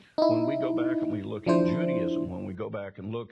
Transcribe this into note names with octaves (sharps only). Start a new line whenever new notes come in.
D#4 E4
F3 D4 E4 C5